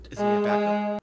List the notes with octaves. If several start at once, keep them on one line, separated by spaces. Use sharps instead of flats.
G#3
G#3